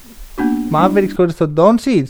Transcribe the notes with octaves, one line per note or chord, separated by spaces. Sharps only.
A#3 B3 D4 F#4
G3 D4 E4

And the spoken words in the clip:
Mavericks χωρίς τον Doncic.